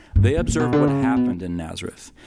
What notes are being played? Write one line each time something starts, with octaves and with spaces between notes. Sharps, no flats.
G2
A#2
A#2
B2
D3
C#3
C3
B2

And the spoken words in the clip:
They observed what happened in Nazareth.